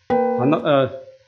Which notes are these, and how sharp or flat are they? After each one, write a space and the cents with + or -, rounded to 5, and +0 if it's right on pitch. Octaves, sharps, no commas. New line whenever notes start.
A#3 +0 B4 +15 G5 +0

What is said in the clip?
谈到呃，